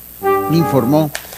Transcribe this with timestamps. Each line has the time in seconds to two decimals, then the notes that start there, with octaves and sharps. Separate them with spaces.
0.22 G2 G3 G4
0.57 G#4